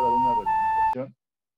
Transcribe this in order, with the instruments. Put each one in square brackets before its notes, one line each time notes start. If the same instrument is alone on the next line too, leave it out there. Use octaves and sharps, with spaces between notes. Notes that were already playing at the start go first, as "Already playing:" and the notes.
Already playing: [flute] A#5
A5